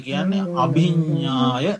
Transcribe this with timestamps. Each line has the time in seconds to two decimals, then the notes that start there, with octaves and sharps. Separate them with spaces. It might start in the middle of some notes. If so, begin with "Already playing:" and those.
0.11 F#3
0.28 G3
0.45 F3
0.61 E3
0.73 D3
0.78 D#3
1.08 F3
1.12 E3
1.30 C4
1.38 B3